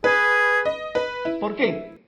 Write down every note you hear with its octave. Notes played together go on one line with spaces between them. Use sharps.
G#4 B4
D#5
B4
E4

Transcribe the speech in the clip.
¿por qué?